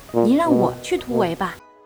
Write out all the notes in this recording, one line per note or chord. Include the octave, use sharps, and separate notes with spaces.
A#2
B2
B2